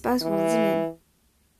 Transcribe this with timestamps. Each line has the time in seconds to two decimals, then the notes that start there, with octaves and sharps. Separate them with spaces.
0.21 E3